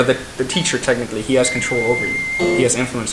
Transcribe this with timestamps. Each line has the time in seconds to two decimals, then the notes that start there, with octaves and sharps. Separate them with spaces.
0.53 A5
1.44 C7
2.40 E2 A2 F3